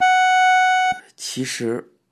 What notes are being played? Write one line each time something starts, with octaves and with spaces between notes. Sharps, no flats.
F#5